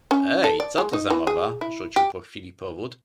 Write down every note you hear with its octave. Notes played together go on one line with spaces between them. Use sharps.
C#4
A4
D5
G#3
D#4
E3
G#4
E4
G4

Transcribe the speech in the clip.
Ej, co to za mowa? Rzucił po chwili powód.